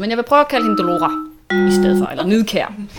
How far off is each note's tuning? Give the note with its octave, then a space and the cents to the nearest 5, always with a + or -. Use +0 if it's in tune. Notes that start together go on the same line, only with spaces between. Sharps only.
D#4 +0 E6 +0
G3 +0 F#4 -45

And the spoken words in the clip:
Men jeg vil prøve at kalde hende Dolora i stedet for, eller Nidkær.